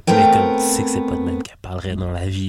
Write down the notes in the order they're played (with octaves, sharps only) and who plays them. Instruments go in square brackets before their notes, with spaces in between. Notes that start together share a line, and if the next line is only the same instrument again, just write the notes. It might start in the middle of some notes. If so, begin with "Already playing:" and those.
[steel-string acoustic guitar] A3 B3 C4 A#4 G5